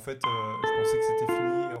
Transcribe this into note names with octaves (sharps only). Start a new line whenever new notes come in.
C6
A4
F4